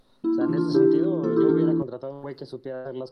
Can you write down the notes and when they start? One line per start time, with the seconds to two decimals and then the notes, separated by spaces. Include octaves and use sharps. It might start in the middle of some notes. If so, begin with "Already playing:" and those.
0.24 A#3 E4
0.41 D4 F4
0.49 E3
0.57 D4 F4
0.74 D4 E4 G4
0.99 E3
1.23 A#3 F4 A4
1.36 E4 G4
1.49 E3 D4 F4
1.62 E4